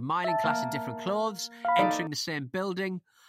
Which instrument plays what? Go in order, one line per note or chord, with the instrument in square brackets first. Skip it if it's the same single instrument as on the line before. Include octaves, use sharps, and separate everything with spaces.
[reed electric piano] E5 A5
[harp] A#3
[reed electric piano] F5 B5
[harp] D#4 A4 D5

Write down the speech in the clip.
of Myleene Klass in different clothes, entering the same building